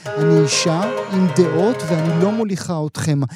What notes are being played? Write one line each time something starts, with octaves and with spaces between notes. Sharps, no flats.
G#3 G#4
D#3
A#3 A#4
D#3 C5
D#3 A#4
G#3 C5
A#3 A#4
A#2 A#4
C3 C5
G#3
G#3
D#3
A#2 D#4
F4
G#3 G#4
A#3 A#4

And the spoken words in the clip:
אני אישה עם דעות ואני... אני לא מוליכה אתכם